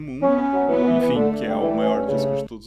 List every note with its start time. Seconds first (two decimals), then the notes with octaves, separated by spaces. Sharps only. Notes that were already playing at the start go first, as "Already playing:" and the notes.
0.23 B3 C#4
0.38 C#4
0.54 F#3
0.69 E3 B3
0.85 E3
1.00 E3
1.15 D3 A3
1.32 D3
1.47 G3
1.62 E3 A3
1.78 C#4
1.94 G2
2.09 C#3 A3